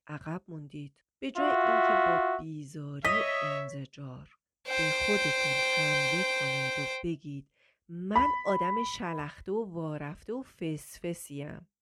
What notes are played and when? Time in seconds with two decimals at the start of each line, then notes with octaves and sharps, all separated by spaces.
1.36 F4 F#4 E5
3.05 C#5 D#5 E5 B6
4.68 C5 G5
8.16 B5